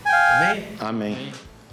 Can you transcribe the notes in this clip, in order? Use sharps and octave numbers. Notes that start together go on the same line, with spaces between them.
F5 G5 G#5